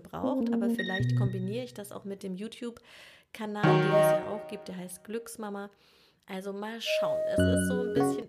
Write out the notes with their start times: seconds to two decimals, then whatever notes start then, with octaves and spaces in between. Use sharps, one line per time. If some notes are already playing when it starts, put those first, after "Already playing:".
0.23 C4
0.41 A#3
0.79 A#6
1.00 B2
3.63 D#3 F#3 F#4
3.92 D#5
6.87 D#5
7.38 F#2 F#6
7.71 G#4
7.96 C#3 F#4